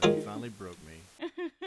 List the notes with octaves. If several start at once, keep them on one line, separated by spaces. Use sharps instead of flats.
D#3 G#3 F4 G#4 A#4 C#5